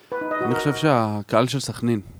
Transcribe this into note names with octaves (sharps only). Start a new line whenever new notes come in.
B4
D#4
D#5
F#4
A#4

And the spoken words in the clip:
אני חושב שהקהל של סכנין,